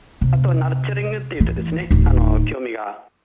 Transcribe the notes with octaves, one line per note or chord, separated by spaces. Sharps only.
C3
E3
D1 D#4